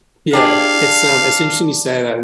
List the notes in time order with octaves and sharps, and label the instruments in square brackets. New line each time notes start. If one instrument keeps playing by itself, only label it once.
[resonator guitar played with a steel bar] D4 G4 G#4 [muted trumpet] F5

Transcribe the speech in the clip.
Yeah, it's um, it's interesting you say that.